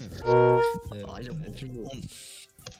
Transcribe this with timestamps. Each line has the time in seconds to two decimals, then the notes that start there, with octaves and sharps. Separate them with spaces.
0.24 B2 A#4